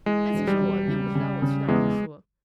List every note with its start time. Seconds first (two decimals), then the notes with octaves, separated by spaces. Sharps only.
0.06 E3 G#3
0.33 E1
0.47 G3
0.61 E1
0.87 C#3
1.15 C#3
1.42 C#3
1.68 E2 G#3